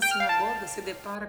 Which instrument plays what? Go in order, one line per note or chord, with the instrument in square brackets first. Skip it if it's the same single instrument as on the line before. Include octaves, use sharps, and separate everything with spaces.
[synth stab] G5
F6
F5
A5